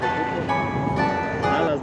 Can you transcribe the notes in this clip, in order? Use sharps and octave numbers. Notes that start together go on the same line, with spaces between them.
B4 F#5 A5 C#6
C#5 G#5 B5 D6
F#4 B4 D5 A5
G#4 D5 F#5